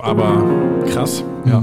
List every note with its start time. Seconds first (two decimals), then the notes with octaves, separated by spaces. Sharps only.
0.06 A#2 F3 G#3 G#4
0.17 F#3 F#4
0.29 F3 F4
0.39 D#3 D#4
0.50 C#3 C#4
0.61 C4
0.72 A#3
0.83 C4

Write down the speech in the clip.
aber krass. Ja.